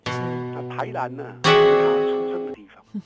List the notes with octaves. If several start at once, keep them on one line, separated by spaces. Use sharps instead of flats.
B2
C4 F#4 G#4 D5 E5 F#5